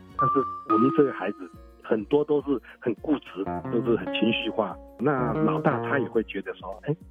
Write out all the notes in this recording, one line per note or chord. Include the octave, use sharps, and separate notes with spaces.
D6
E4 D#6
F2
C3
C#4
D2
D#3
A#2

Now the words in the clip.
但是我们这个孩子很多都是很固执，都是很情绪化。那老大他也会觉得说，哎，